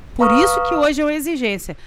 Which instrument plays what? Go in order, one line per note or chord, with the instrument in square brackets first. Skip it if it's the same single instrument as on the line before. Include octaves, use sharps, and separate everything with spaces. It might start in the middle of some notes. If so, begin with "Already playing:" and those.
[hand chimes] B4 F5 A#5 C#6 D#6 F6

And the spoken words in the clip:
Por isso que hoje é uma exigência.